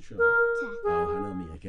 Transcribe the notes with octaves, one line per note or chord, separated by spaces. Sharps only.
A#4
G#4